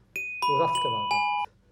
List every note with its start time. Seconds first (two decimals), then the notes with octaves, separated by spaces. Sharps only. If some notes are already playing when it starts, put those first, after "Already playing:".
0.16 D#7
0.42 B5
0.75 F#7
1.11 G#5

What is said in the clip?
Og rett skal være rett.